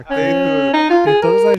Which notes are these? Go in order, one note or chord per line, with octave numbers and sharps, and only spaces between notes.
C#4
D#4
F4
G#4
A#4